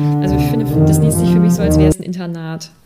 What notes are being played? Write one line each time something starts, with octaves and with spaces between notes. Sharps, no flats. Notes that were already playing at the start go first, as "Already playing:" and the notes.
Already playing: D3
D2 C3
F2 C3 D#3
D2 C3 F3
D#2 D#3